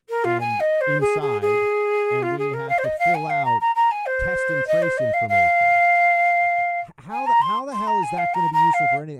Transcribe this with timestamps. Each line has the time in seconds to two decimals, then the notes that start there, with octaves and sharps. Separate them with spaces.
0.09 A#4
0.24 F4
0.40 G#5
0.60 D#5
0.80 C5
1.00 G#4
1.21 G#4
1.41 G#4
2.22 F4
2.38 G#4
2.53 A#4
2.68 F5
2.78 C5
2.84 D#5
2.98 F5
3.14 G#5
3.29 F5
3.44 A#5
3.60 A#5
3.75 A#5
3.91 G#5
4.06 C5
4.67 D#5
4.82 C5
4.97 D#5
5.13 F5
5.28 F5
7.11 G#5
7.26 A#5
7.41 C6
7.72 C6
7.87 A#5
8.02 G#5
8.17 F5
8.34 A#5
8.53 A#5
8.73 F5